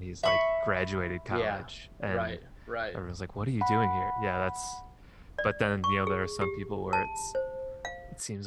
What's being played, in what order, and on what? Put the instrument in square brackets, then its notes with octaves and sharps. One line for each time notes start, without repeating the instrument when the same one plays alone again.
[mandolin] E5 B5 C#6
[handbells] F#5 B5
[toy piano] D5
C#6
G#4
G4
A5
C5
F5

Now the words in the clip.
he's like graduated Yeah, college and right. Right. everyone's like what are you doing here yeah that's but then you know there are some people where it's it seems